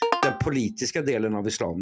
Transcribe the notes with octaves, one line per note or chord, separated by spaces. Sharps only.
A#4
F4
G4